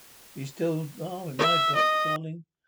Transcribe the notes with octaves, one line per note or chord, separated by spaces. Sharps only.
E5
D#5